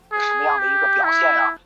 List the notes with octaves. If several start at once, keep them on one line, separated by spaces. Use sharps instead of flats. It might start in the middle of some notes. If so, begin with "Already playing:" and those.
G#4
G4
E4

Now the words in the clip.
什么样的一个表现呀。